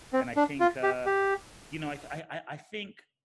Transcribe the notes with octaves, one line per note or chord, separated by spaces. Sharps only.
C4
D4
F4
G4
G4